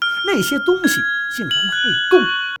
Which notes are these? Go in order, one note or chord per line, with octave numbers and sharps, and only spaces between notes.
F6
G#6
F#7
F#6
C#6